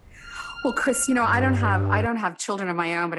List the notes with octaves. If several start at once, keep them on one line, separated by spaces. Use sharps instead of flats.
F6
G2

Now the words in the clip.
Well chris you know i don't have i don't have children of my own but